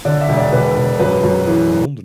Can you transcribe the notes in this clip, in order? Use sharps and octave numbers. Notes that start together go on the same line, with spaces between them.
D3 D5
E5
E1
D5
E1 B4
E1
F#2 B4
F#2
E3